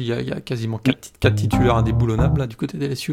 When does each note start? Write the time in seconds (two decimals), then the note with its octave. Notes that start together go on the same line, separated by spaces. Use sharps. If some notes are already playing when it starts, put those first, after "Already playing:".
1.24 G#2
1.53 F#1 G#2 G3 C4
1.70 D2 A#2
2.18 D2 B2 D#3 E3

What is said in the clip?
Il y a, il y a quasiment 4, titulaires indéboulonnables là, du côté des LSU.